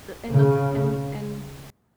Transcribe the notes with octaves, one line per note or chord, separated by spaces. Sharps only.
C#3